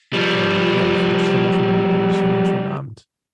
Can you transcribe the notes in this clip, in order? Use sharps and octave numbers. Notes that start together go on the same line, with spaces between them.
F3 G3